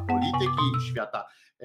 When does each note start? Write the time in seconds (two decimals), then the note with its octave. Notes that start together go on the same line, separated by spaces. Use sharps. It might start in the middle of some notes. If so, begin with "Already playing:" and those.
Already playing: F#2
0.09 B3 F#5
0.22 G5
0.34 C3 G#5
0.46 D6
0.57 B2 D#6
0.74 E6